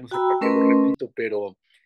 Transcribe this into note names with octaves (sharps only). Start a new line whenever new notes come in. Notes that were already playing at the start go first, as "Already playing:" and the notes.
F#4 G5 A#5 B5 E6
A3 C#4 A#4 B4 D#5 C6